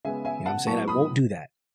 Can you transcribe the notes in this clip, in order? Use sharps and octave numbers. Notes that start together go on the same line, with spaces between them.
C#3 G#3 B3 E5 G#5
E5 G#5
F#5 A5
A2 F#3 B3 A5 C#6
B5 D#6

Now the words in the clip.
You know what I'm saying? I won't do that.